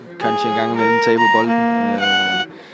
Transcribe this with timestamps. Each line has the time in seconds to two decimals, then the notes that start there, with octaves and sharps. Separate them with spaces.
0.21 G#4
0.76 A#4
1.17 A#5
1.47 A#3
2.00 F#5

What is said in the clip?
kanskje en gang imellem taber bolden. Øh,